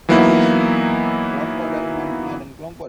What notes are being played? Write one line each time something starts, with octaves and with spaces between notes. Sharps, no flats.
E3 F#3 A#3 B3 D#4 E4